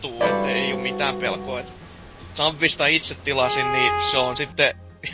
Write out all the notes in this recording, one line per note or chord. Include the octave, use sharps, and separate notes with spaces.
G2 E4 F#4 A4 C5 D5 B5
G#4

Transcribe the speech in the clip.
tuu, että ei ole mitään pelkoa. Että Zampista itse tilasin, niin se on sitten